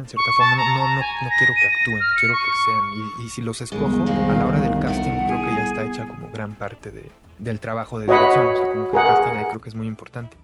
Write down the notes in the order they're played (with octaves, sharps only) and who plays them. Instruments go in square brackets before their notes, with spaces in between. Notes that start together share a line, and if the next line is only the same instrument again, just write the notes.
[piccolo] C#6
A5
A#5
A#5
G#5
A#6
D#7
A#6
F6
C#7
C#6
[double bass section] F1 C2 D#3 [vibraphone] G3 B3 [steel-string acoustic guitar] G#3
[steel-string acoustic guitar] G#3 A#3 C4 [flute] F5
[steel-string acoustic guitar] A3 E4 A#4 [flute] F#5
[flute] G#4
[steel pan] F#4 C#5 D#5 F#5 B5
G#4 A#4 F#5